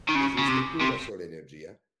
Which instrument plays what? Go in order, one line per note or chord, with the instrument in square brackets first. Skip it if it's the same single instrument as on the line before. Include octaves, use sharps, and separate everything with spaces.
[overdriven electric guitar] D#3
C#3
C#3
C3
C3